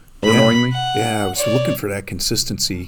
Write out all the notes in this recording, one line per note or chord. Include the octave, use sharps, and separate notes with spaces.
B5
F#5
C#5 D5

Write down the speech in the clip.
or Yeah. knowingly? Yeah, I was looking for that consistency.